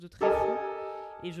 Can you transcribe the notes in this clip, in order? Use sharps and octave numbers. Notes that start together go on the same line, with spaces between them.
G4 A4 A#4 D#5 G#5